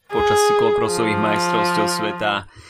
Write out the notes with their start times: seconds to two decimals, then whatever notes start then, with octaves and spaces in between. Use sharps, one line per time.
0.13 G#4
0.88 F3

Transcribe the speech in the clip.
počas cyklokrosových majstrovstiev sveta